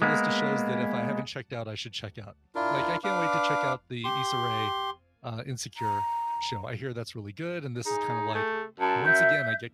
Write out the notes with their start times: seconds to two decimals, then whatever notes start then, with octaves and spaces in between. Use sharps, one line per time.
0.02 G#3 A#3 B3
2.55 D4 E4 F4 A#4
3.04 D4 B4 F5 D6
4.04 G4 C6
5.77 A#5
7.85 D#4 G#4
8.34 A3
8.80 F#2 A5
9.05 E5 G6